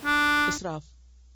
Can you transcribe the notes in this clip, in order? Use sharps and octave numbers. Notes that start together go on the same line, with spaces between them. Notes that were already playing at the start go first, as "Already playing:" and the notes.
D4